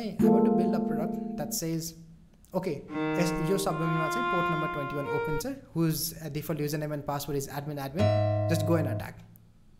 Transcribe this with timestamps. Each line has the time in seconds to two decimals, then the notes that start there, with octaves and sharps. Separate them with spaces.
0.19 G#3 A#3 F4 A4
2.91 D#3
3.72 F4
5.05 A#4
7.99 G#2 E5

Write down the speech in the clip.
I want to build a product that says okay, your यो सब्डोमेनमा चाहिँ port port number twenty one open Sir, eh, whose uh, default username and password is admin admin. Just go and attack.